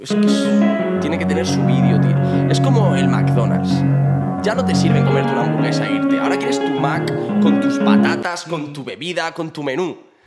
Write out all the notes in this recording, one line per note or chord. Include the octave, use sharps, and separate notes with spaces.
G#3
C#4
G#3
E4
F#3
F#2
F#2
F#3
C#3
F#2
C#3
F#2
F#3
C#3
C#3
F#2
F#3
C#3
F#2
F#2
F#2
C#3
F#2
F#2
F#2
F#2
F#2
C#3
A#3
G#4
A#3
D#3
C#4
C#4
C#4
C#4
G#4
G#4
G#4
D#3
A#2
A#2
G#3
C#4
C#4
G#3
A#2